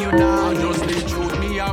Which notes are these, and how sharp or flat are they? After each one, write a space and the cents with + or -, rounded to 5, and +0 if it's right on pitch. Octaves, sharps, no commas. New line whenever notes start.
E4 +5 C5 +40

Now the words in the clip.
unite. I just the truth me a